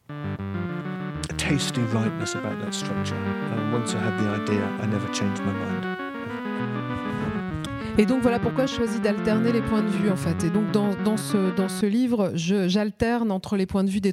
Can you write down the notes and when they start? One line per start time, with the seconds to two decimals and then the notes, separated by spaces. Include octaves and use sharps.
0.09 D3
0.24 G2
0.39 G2
0.54 F3
0.69 D3
0.85 F#3
1.00 D3
1.15 D#2
1.30 D#2
1.45 F#3
1.60 D3
1.75 C4
1.91 G#3
2.06 E3
2.21 F4
2.35 C4
2.51 G#3
2.66 G3
2.82 D3
2.96 G2
3.11 A#3
3.26 G3
3.42 D3
3.57 D4
3.72 A3
3.88 F#3
4.03 F#4
4.18 D4
4.33 A3
4.48 B3
4.63 G3
4.78 B2
4.93 D4
5.08 B3
5.24 G3
5.39 C#4
5.54 A#3
5.69 F#3
5.84 F#4
5.99 C#4
6.14 A#3
6.30 B3
6.45 G#3
6.59 B2
6.76 D4
6.90 B3
7.05 G#3
7.20 A3
7.35 F#3
7.51 D#3
7.66 C#4
7.81 A3
7.96 F#3
8.12 A#3
8.26 G3
8.42 D#3
8.57 C#4
8.72 A#3
8.87 G3
9.02 A3
9.18 F3
9.32 C3
9.48 C#4
9.63 A3
9.79 F3
9.94 E3
10.08 C#3
10.23 F#2
10.39 G#3
10.54 E3
10.68 C#3
10.84 A#3
10.99 F#3
11.15 C#3
11.30 D4
11.45 A#3
11.59 F#3